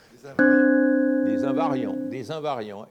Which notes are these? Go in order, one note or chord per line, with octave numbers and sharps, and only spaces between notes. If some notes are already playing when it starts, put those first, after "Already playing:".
C4 D4 C5 F#6 G#6